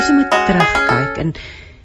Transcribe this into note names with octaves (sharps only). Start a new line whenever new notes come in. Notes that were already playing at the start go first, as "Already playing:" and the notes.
Already playing: C#4 F#4
G#3 F#4
G#4
C#4
A4